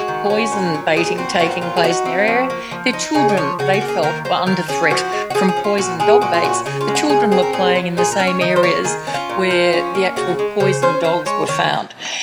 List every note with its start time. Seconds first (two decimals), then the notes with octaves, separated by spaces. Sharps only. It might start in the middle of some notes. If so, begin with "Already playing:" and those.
Already playing: G#3 F#4
0.08 D#3
0.30 C#4
0.52 A#2
0.74 F#3
0.96 A#2 G#4
1.18 C4 F#4
1.40 A#2 F#4
1.61 F#3 F4
1.77 G#4
1.83 D#4 F#4
2.05 C4
2.28 F3
2.50 A#3
2.71 F3
2.93 D#4
3.14 C#3 G#4
3.29 D#5
3.37 F3 C#5
3.59 C#3 F#4
3.74 F#4
3.81 A#3
3.88 G#4
4.03 D#3 A#4
4.25 F#3 C5
4.46 D#3 A#4
4.68 C#4 G#4
4.90 F3 F#4
5.13 G#3
5.30 F#4
5.34 F3 G#4
5.48 G#4
5.56 C#4
5.64 F4
5.78 A#2 F#4
6.00 G#3 G#4
6.21 A#2 F#4
6.34 F4
6.44 C#4 F#4
6.66 C#3 G#4
6.81 F4
6.88 G#3
6.95 F#4
7.10 C#3 G#4
7.32 C4 G#4
7.42 A#4
7.53 A#2 G#4
7.75 F#3
7.97 A#2 G#4
8.12 A#4
8.20 C#4
8.27 C#5
8.41 D#3 D#5
8.56 C5
8.63 A#3 C#5
8.84 D#3 G#4
9.07 C#4
9.14 F4
9.30 A#2
9.50 F3
9.73 C#4
9.95 A#3
10.16 C#3 F#4
10.39 G#3
10.60 C#3 C5
10.82 C#4 C5
11.04 D#3 C5
11.26 G#3 C#5
11.48 D#3 C#5